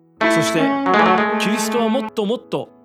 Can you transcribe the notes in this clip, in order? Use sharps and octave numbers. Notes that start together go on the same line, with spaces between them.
A3 E4
C#4
F#3
G#3 A3
E3
F#3
G#3
A3